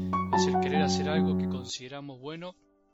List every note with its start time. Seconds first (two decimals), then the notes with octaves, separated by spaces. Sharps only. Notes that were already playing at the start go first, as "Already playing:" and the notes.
Already playing: F#2
0.13 C#6
0.33 F#3 A5
0.54 F#5
0.74 F#2 G5
1.14 F#2